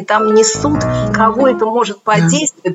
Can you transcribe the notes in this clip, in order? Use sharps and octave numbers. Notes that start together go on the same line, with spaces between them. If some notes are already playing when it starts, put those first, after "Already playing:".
E6
A4
G#1
B1
G#3
F4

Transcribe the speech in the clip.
там несут, кого это может подействовать да.